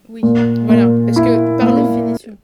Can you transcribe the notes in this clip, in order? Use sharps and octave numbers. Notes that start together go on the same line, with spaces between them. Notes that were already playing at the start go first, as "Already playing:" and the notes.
A#2
A#2
E4
A#3